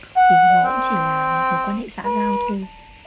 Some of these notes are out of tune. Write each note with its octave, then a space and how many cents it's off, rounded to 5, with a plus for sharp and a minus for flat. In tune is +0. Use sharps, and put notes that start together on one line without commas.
F#5 -10
C4 -10
B4 -40